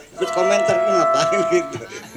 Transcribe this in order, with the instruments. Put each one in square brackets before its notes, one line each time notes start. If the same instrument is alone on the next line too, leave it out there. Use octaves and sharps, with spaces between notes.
[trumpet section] A#3 F4 E5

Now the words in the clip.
Ikut komentarnya ngapain gitu.